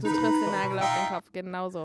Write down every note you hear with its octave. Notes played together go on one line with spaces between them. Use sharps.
D#4 B4 A#5
B2
D#4 F4 E5 G5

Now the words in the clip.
du so triffst den. Nagel auf den Kopf, genau so.